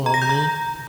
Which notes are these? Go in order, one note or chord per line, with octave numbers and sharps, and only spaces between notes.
A#5
A#6
G6
A#5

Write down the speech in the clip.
ہم نے